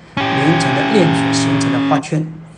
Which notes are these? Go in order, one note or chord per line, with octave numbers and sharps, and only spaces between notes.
C#4 G4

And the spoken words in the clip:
凌晨的链锁形成的花圈，